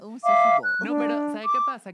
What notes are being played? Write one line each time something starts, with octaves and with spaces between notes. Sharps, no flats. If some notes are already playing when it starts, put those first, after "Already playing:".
E5 F5 D6
F#6
D4
D6